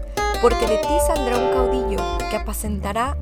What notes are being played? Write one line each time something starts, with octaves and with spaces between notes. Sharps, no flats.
G#4
G4
F4
D4
D#4
D4
G4
D2 D3 F3
F4
F4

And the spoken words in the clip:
porque de ti saldrá un caudillo que apacentará